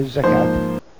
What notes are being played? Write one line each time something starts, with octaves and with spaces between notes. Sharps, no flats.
G#2 F3 A#3 C5